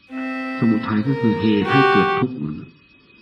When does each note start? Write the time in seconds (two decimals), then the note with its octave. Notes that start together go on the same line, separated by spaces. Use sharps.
0.11 C4 E5
1.04 A#4
1.63 F#4 G4